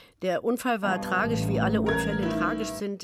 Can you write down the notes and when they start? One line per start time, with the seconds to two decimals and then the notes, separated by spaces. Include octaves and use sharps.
0.82 G2 B2 F3
1.19 A1
1.86 A#4 G#6
2.23 D#3 E4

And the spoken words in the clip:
der Unfall war tragisch, wie alle Unfälle tragisch sind.